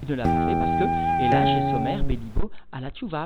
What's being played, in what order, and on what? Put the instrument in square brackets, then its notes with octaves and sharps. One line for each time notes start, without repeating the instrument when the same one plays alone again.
[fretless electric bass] E2 [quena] G5
[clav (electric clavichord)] C#3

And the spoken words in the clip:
Il ne l'a pas fait parce que, et là, chez Sommer, Bélibo, à la tchouva,